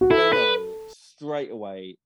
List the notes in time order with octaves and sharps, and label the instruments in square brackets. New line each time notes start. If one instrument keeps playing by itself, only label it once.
[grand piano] F#4
[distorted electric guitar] E4 [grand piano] A4
[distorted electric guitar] B4